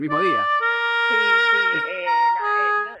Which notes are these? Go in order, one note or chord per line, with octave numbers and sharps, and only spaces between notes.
D5
A#4
A#5
G#4